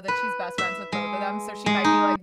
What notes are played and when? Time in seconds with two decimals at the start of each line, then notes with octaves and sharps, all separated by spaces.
0.08 B4
0.58 E5
0.92 G#3
1.66 G#3
1.84 D#4